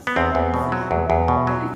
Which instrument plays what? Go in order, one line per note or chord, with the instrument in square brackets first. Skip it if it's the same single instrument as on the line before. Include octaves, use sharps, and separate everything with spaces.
[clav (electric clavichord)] B3
E2 C4
E2
B2
F#3
E2
E2
B2
F#3